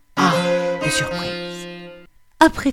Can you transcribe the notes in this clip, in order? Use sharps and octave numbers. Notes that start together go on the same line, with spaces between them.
C#3 A#3 C#4
F3 B4 C5
D#4 C5
F3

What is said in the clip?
ah de surprise. Après